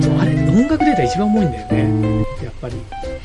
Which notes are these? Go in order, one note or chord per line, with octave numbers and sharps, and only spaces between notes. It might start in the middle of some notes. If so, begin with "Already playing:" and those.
Already playing: C3 D#3
F#5
A2 A3 D#4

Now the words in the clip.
そうあれ音楽データ一番重いんだよね。やっぱり。